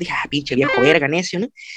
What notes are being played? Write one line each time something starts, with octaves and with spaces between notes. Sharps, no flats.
D4
C5
G4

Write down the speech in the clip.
Dije, ah, pinche viejo verga, necio, ¿no?